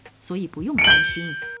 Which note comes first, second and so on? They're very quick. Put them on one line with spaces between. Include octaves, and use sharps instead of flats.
C#7 D7 F#7 G6 G7